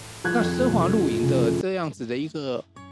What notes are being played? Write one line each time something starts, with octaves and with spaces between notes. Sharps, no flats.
F3 F#6 G#6
F2
A3
C#3
F3
F3
C#3
A3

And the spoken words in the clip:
那奢华露营的这样子的一个，